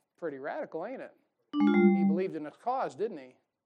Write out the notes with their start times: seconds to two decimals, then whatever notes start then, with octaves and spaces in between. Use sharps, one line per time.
1.53 D4
1.60 G#3
1.67 F4
1.74 G3